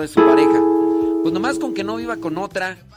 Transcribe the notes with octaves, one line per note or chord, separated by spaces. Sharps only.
E4 G#4 A4